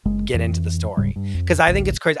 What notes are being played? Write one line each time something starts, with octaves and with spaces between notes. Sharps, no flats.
F#1 G#3
F2 E3
D1 G#2 C#3 G3
G2
F2
A1 D2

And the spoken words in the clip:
get into the story cuz I think it's crazy.